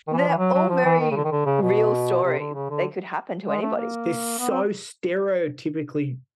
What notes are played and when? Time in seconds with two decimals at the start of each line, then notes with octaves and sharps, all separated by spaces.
0.08 D#3
0.13 E3
0.18 F3
0.29 E3
0.38 F#3
0.54 F#3
0.70 F3
0.85 E3
1.00 D#3
1.11 C#3
1.16 D3
1.25 D#3
1.32 D3
1.46 C#3
1.62 B2
2.24 C3
2.39 D3
2.54 C#3
2.70 D3
3.47 G#3
3.62 A3
3.77 A#3
4.39 B3
4.50 C4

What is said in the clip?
They're all very real stories. They could happen to anybody. They're so stereotypically